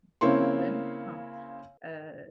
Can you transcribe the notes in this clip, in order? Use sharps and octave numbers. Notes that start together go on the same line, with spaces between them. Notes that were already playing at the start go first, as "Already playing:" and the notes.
C#3 A#3 C4 E4 C#5 C6